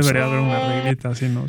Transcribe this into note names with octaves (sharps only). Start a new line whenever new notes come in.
A3
C4